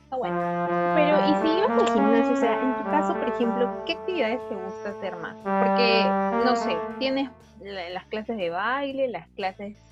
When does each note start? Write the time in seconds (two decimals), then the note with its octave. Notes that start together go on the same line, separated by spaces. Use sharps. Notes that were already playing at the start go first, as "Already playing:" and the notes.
0.24 F3
0.67 F3
1.11 G3
1.40 A3
1.68 A#3
1.97 C#4
2.41 A3
2.84 G3
3.13 A3
3.42 G3
3.72 A3
5.46 G3
5.88 G3
6.32 A#3
6.61 A3